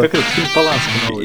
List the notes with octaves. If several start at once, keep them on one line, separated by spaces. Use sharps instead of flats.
G#3 A#3
D3 B3
G4
D#3 G3
A2 B3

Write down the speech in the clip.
как этот фильм Поланский новый.